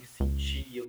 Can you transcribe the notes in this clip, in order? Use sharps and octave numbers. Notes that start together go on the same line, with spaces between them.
C#2